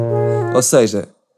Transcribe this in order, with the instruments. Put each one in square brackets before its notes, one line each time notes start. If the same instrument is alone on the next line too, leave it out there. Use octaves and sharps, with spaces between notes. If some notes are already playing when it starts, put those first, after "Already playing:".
Already playing: [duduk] A#2
[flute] G#4
F4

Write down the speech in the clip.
Ou seja,